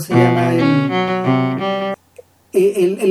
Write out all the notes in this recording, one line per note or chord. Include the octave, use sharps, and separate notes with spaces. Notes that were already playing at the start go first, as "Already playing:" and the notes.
B2
C#4
F#3
C3
G3